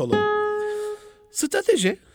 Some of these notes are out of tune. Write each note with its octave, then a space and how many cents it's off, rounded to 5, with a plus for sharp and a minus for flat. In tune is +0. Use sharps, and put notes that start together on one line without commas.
G#4 +20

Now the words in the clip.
olalım. Strateji